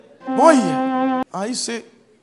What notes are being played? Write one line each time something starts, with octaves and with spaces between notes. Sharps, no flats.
C4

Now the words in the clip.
olha, aí você